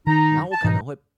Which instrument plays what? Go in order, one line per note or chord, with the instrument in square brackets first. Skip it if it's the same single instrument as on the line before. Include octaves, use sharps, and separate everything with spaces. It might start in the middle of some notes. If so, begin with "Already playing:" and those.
[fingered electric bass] D#3 [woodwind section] D#4 A#5
[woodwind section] A5
[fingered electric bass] G#2 B2 E3 [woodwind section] D#4